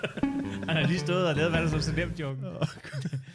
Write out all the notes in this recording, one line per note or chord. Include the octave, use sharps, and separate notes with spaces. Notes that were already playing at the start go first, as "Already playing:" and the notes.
C#4
G2
F3
D3
G2
D#2
A#1